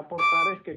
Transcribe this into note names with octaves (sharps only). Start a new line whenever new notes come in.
D6